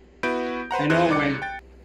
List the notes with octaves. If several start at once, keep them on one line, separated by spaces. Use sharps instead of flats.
B3 E4 F#4 B4 G6 D7
B4 C5 F#5 A#5
F2 E3 G#4 C5 F#6
C2 D#4 D5 D6 C#7
G5 A6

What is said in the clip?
I know a way.